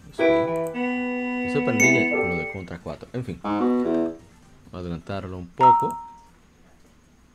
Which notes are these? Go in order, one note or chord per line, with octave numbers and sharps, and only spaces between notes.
E4 G4 B4 D7
E3
B3
G#3 E4 C7 C#7
G4 A4 D5
G#2
B2
E2
A#5 E6